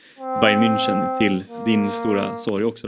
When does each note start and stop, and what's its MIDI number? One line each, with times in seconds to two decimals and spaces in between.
0.19 1.39 60
1.50 2.43 58